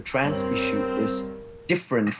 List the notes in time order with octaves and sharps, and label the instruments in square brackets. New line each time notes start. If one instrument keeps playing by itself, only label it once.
[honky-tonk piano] G2 C#5 F#7 [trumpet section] C4 [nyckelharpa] A#4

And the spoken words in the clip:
trans issue is different